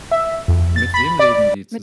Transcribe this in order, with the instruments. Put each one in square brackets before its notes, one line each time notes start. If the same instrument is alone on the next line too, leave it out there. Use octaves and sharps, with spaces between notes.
[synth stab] E5
F2
A6
B5
D5